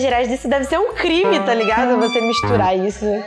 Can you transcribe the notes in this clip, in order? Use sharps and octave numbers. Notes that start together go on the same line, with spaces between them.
G3
E5
B3
D6
G#2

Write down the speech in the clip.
Gerais, isso deve ser um crime, tá ligado? Você misturar isso.